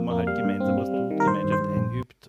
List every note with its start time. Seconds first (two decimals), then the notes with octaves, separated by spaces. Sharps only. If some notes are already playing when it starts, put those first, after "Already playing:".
Already playing: F2 A#3
0.11 A#3
0.27 G3 F5
0.45 G2
0.60 C4
0.77 G3
0.94 G3
1.10 D#3
1.20 A#4
1.27 G2 C5
1.44 G2
1.52 C5
1.61 G2
1.77 A#1